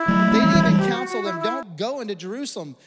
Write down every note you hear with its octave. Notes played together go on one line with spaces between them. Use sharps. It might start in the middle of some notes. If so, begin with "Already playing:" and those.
Already playing: E4
F#3 A3
A3 C4
E3 G3
E3 G3
E3 G3
G4
F#4
F#4
E4
E4